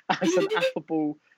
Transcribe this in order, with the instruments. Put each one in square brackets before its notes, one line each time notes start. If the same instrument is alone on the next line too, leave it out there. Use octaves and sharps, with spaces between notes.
[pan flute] E4
F#4
G4
A4
C5